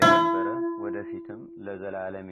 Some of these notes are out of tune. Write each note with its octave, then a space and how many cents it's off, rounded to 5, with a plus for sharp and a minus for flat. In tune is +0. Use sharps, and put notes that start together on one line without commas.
E4 +35